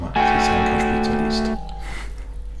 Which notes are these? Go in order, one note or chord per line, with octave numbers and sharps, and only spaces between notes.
A3 F#4 G5 G#5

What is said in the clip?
wir. Sie sind kein Spezialist.